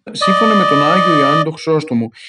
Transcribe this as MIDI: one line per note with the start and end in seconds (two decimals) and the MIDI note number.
0.22 1.42 74
0.22 1.42 75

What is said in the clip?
Σύμφωνα με τον Άγιο Ιωάννη τον Χρυσόστομο,